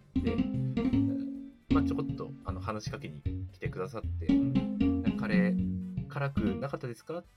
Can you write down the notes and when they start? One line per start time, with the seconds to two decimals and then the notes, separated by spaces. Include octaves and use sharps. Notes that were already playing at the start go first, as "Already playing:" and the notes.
0.16 F2 C4
0.27 A#3
0.38 G#3 C4
0.54 C3
0.77 A#3
0.85 C4
0.93 G#2 A#3 C#4
1.70 F2 A#3 C#4
2.09 C#3
2.48 F#2
2.86 C#3
3.26 F#2
3.65 C#3
4.03 F2
4.29 A#3 C#4
4.43 C3
4.55 G#3 C4
4.80 F2 A#3 C#4
5.06 G#3 C4
5.20 C#3
5.32 F#3 A#3
5.59 F#2
5.97 C#3
6.36 F#2 G#3
6.46 A#3